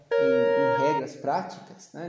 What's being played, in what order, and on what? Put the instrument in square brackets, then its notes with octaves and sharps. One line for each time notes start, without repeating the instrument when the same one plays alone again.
[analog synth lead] A#4 [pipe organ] C#5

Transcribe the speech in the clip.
em, em regras práticas né?